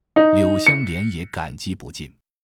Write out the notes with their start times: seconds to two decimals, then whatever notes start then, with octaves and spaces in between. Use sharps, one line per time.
0.16 D#4
0.67 C#7